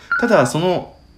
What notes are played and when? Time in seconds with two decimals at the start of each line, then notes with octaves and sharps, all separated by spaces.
0.12 F6
0.16 F#6
0.20 G#5